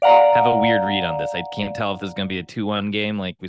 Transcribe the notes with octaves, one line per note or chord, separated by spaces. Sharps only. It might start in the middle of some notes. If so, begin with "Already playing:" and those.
D5 F5 F#5 A#5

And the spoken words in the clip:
have a weird read on this. I can't tell if this is going to be a two one game like we